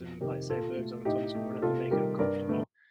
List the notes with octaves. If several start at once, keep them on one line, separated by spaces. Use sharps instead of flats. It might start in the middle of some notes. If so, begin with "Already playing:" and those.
Already playing: F2
C3 D#3 G4 A#4
A#2 F4 A4
A3
A2 D#4 G4
A3
C3 F4 A4
D#3 G3 A#3 G4 A#4
G2 A#4 D5
D3 A3